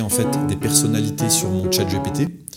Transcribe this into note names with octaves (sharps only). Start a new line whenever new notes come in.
B3
C#3
D3
D3
E3
F#3
F#3
E3
C#3
D3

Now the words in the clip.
en fait des personnalités sur mon chat GPT.